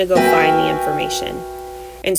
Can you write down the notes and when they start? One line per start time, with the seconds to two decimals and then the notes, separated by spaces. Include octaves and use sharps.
0.15 F#4 A#4 B4 E5 G5 G#5